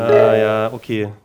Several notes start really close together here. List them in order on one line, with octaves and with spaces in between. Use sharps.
G#4 E5 D#5 A4